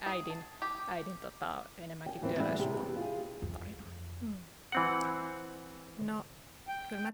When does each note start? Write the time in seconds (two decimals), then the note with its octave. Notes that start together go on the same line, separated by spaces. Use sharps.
0.06 G#4
0.30 A5
0.62 G4
2.06 G5 G#5
2.21 E2 E3 C4
2.39 E3 G3 G#3 B3 D4 E4
2.59 C3 G4 G#4
2.79 E2
2.96 F4 G#4
3.42 F2
4.72 E3 C4 F#5
6.69 G5